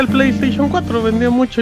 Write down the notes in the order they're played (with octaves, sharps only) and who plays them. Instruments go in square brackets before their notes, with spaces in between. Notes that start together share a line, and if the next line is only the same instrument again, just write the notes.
[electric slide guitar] F#2 D#3 A#3 D4 [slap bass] G#3
[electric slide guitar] F2 F3 B3